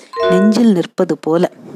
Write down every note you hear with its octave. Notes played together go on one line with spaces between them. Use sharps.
F#4 A#4 E5 C6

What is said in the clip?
நெஞ்சில் நிற்பது போல.